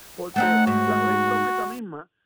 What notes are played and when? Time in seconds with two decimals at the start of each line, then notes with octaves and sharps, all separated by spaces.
0.36 A3 C4 D#4 F#5
0.67 G#2 F#4